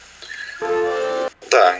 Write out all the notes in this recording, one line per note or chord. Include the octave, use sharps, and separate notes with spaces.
F4 A4
C4 D5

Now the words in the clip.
Да,